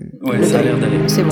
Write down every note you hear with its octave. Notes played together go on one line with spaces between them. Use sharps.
C3 D#3 G#3